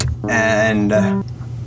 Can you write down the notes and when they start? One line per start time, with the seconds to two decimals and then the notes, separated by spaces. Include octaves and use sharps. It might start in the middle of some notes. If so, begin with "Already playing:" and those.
0.23 G#2
0.96 G3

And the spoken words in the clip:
And uh,